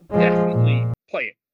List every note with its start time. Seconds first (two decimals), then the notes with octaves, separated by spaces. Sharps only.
0.11 F3 G#3
0.51 A#2